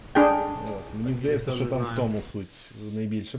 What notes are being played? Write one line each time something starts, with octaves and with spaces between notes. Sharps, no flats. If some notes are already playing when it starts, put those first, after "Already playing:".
D4 G#4 G5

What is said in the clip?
Я думаю, От, Мені здається, що там знаю. в тому суть найбільше.